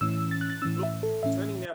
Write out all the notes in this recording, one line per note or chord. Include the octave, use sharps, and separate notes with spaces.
A2 E3 C#4 E6
A6
F#6
A6
A2 E3 C#4 E6
E5
A4
A2 E3 C#4 E5